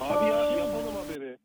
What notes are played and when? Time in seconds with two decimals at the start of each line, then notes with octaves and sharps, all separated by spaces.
0.10 D4